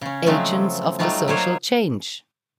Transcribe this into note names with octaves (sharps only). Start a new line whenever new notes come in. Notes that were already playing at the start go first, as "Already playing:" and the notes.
C#3 C#4
C#3 F3 F#3 G#3 A3 C4
F#3 G3 A3 D#4 F4
F#3 A#3 C5 C#5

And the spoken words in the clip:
Agents of the Social Change.